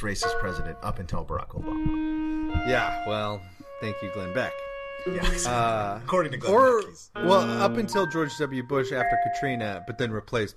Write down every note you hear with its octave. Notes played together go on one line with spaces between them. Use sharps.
A#4 F5 C#6 F#6
D#4
F5
C#5
F3
A#2 G#3
A#5 G6
G4
F5 G#6 A#6 C7